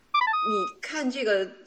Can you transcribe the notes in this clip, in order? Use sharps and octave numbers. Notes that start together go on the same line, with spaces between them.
D6
B5
A5
D#6